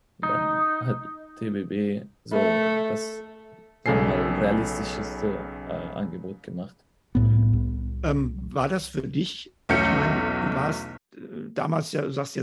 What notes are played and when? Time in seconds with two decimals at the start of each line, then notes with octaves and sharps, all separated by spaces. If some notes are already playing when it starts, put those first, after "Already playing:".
0.23 D#4
2.33 A3
3.86 B1 C#3 A4 G#5 C7
7.15 C2 A2 B3
7.53 C2
9.69 B1 E2 A3 C#4 G6 C#7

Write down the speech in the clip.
dann hat TBB so das sagen wir mal, realistischste äh, Angebot gemacht. Ähm, war das für dich, ich meine, du warst äh, damals ja, du sagst ja